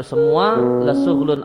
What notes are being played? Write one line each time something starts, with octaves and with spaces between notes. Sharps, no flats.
A#4
B2
C#4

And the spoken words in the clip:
semua, lasuhlun